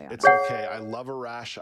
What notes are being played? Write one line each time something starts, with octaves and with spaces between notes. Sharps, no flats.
G#4 C#5 F#5